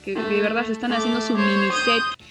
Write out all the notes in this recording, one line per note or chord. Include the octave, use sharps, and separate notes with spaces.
A3
A3 D6
C5 C#5
D#6 G6